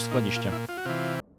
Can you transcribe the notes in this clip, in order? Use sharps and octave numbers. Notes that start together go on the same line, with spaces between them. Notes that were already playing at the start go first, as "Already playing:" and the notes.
Already playing: A#2
D#4
F4
E4
F4
F#4
C3 E3 F4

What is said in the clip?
skladiště.